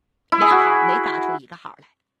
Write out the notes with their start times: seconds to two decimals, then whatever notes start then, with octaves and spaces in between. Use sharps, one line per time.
0.32 E4
0.41 G#4
0.51 F#4